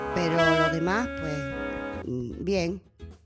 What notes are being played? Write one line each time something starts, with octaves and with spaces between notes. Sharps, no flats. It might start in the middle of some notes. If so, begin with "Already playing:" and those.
Already playing: C#3 G#3 B3
E4
E4
C#4
G#2 G#3 B3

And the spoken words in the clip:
Pero lo demás, pues mm, bien.